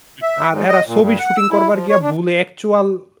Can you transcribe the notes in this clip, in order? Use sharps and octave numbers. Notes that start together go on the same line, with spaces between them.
E5
G#2
D#5
A#2
G2
F#5
E6
E4
F3
C#5
D4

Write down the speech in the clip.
আর এরা ছবির শুটিং করবার গিয়া ভুলে অ্যাকচুয়াল